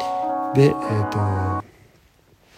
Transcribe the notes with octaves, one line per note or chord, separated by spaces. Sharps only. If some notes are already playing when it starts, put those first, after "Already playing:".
Already playing: B2 F#3 C#4 F#4
D#4
C#4
B2 G#3 C#4
B3
D#4
F#4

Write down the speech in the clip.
でえっ、ー、と